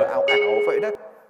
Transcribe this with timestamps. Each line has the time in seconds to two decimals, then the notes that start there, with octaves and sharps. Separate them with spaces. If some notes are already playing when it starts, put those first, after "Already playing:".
Already playing: C#5
0.28 G#4 C#7
0.65 G#4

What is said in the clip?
ảo ảo vậy đó.